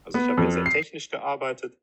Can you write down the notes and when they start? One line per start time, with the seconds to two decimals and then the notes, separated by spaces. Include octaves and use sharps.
0.14 B3
0.37 F2
0.66 C7